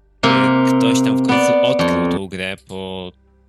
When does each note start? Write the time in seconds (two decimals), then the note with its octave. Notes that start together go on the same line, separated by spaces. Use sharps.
0.23 C3 A#3
1.29 B3 D5
1.79 F2